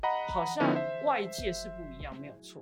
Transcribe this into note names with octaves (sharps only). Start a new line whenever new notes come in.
D#5 F#5 A#5 B5
D3 F3 B3 C#4 D#4 E4
C5 E5